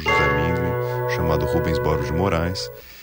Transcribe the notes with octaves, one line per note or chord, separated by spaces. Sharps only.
B2 G#4 A4 B4 C#5 F#5 C7